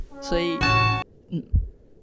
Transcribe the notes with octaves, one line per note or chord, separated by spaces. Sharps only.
C#4
A1 F#4 A5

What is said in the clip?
所以，嗯。